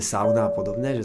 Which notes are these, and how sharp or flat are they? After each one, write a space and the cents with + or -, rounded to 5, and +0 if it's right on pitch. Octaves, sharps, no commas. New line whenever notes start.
D5 -35